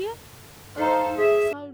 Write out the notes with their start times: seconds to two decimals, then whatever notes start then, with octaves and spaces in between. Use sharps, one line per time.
0.78 D#4 A4 C5 F5
1.17 G#4 E5